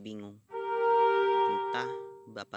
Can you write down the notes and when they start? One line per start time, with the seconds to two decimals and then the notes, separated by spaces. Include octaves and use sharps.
0.52 G4 A#4